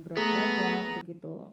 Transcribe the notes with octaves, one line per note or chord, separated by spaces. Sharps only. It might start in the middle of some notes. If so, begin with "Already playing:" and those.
A3 B3 G#4 A#5